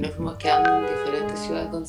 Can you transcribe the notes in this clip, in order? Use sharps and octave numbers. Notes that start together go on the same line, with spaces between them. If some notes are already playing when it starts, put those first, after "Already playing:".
G#4 F#5
B4
G#3